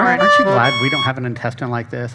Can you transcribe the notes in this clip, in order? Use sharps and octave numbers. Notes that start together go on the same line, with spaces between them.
B3
D5
G3
C#6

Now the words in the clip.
Aren't, and- aren't you glad we don't have an intestine like this?